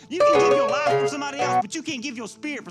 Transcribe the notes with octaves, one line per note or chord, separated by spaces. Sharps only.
D5
C#3 G#3 B3 C#5
C#5
D5
C#3 G#3 B3 D4 F5
B2 F#3 B3